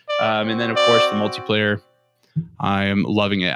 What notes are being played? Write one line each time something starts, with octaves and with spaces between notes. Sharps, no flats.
D5
C4 F#4
D5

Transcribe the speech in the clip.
um, and then of course the multiplayer i am loving it.